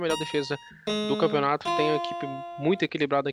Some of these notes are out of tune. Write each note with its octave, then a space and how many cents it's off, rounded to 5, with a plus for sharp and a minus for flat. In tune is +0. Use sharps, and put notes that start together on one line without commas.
A#5 +15
G#3 +30
F4 -20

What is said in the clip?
melhor defesa do campeonato. Tem uma equipe muito equilibrada